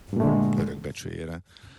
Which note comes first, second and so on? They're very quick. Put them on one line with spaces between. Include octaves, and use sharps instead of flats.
G2 A#2 A3 D3 G#3